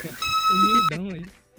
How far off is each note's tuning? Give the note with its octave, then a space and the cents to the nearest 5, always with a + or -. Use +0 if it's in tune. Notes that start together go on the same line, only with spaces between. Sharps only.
E6 -35